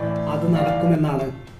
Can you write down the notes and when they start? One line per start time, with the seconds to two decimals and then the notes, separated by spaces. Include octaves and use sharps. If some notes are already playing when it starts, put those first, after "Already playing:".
Already playing: A2 E3 D5
0.55 G2 E3 D5 F5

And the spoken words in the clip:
അത് നടക്കുമെന്നാണ്.